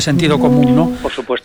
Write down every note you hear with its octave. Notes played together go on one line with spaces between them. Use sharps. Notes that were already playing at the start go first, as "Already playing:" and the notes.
F3
B3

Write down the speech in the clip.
sentido común, ¿no? Por supuesto.